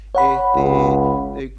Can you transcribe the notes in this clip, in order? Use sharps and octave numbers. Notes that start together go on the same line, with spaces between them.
C#5 F#5 B5
C#2